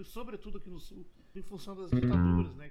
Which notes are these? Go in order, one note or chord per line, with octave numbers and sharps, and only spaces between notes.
B2
B2
F2